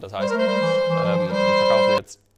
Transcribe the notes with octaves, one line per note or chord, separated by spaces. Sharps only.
G3 C5
A#4
A3 C5
G3
E3
E3
F3
F3
A#4
G3 C5